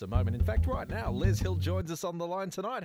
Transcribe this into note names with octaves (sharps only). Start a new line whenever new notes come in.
F#2
F2
E2
F2
F#2
G2
G#2
F#2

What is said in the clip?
a moment. In fact, right now, Les Hill joins us on the line tonight.